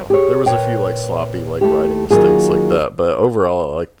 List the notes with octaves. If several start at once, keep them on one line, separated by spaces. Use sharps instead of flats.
G4 G#4 C#5
A#2 B4 C#5 G5
A3 E4 G4
D#3 F#3 A#3 F4 G#4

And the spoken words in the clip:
don't know. There was a few like sloppy like writing mistakes like that, but overall I liked